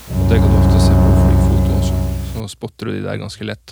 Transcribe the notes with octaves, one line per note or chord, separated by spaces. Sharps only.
C2 F#2